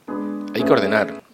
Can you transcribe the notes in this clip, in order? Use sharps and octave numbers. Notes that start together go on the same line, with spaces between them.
G#3 B3 D4 G#4
A3 C#4 G#4 B4 E5